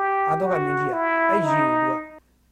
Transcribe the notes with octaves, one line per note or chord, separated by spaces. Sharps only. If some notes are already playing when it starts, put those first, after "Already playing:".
Already playing: G4
F#4
E4
D#4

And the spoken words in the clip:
အာတော့ကမင်းကြီးက အဲ့ရေကို तू က